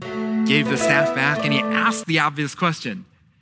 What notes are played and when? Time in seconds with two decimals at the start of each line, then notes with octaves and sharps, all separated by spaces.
0.02 F#3 A3
0.65 B3 F#4
0.79 B3 E4 E5
1.36 A3 D5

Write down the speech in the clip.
gave the staff back and he asked the obvious question